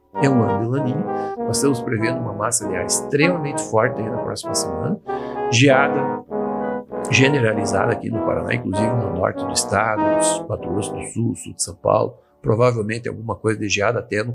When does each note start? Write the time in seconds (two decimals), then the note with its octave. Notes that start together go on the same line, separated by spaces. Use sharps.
0.15 G2 G3 A#3 A#4
0.46 A#4
0.77 G#2 D#3 G#3 B3 D#4
1.08 G4
1.37 C#2 B2 A#3
1.99 G#1 G2 E3 E4
2.60 B1 B2 G#3 D#4
2.91 D#4
3.22 A#1 G#2 D#3 C#4
3.52 D#4
3.83 C#2 C#3 E3 G3 C#4
4.14 D#4
4.44 G#2 D#3 G3 A#3 E4
5.06 C#2 B2 G#3 B3 G4
5.36 G#4
5.67 G#2 D#3 G#3 B3
5.98 A#4
6.28 D#2 C#3 G#3 B3
6.59 B4
6.89 B1 A#2 G#3 B3
7.21 A#4
7.51 E2 C#3 G3 A#3
7.81 G#4
8.12 E2 B2 A#3 E4
8.73 C#2 C#3 G3 B3 D#4
9.35 B1 B2 A#3 C#4
9.96 G#1 G#2 E3 D#4
10.57 G#1 G2 D#3 G3 B3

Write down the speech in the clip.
É um ano de laninha, nós estamos prevendo uma massa de ar extremamente forte aí na próxima semana, geada generalizada aqui no Paraná, inclusive no norte do estado, Mato Grosso do Sul, sul de São Paulo, provavelmente alguma coisa de geada até no